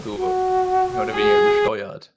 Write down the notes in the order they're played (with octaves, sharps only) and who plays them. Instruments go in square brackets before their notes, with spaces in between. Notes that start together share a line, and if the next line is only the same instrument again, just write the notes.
[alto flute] F#4
[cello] G#4